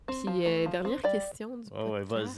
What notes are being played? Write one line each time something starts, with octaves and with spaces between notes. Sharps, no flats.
C4
F3
A3
F3
C4
G3 D5 G5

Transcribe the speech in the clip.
Puis, euh, dernière question du Ouais, ouais, podcast.